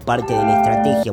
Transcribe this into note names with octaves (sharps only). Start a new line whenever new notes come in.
G4
A5
G5
A3 F5
G5
A3 F5
A3 D5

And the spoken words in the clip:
parte de la estrategia,